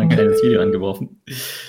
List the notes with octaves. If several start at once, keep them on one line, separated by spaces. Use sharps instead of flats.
E3
A4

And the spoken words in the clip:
ein kleines Video angeworfen.